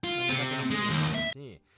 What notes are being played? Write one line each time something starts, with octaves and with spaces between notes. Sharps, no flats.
F4
C4 G4
G#3
D#2
E5